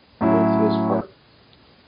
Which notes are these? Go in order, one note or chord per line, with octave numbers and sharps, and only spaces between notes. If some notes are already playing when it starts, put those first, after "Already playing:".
A2 F#3 C#4 E4